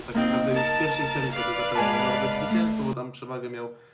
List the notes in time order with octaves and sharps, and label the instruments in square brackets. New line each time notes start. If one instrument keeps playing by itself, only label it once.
[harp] A#3 D#4 [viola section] C4
[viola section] A#4 A5
B4 D5 F5
[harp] G#2 G#5 A5
A3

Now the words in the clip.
Tak naprawdę już w pierwszej serii sobie zapełnił Norweg zwycięstwo, bo tam przewagę miał